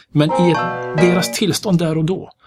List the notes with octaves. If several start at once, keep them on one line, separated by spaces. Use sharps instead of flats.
A#2 C4 G#5 A#5
B2 D5 F5 A5 C#6 E6 G6
A#3 F#4 A#4 D5 D#5 G#5 B6 D7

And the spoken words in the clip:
Men i ett, deras tillstånd där och då